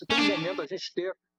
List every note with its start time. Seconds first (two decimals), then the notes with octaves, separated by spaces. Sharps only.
0.11 C#4
0.18 D4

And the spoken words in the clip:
Então, é um momento a gente ter